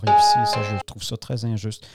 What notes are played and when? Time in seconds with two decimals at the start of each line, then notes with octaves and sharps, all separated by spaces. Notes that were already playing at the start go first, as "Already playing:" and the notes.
0.07 G#3
0.53 C4